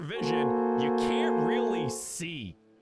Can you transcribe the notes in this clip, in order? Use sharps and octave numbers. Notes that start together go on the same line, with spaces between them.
A#3 F#4 A4 C5 G#5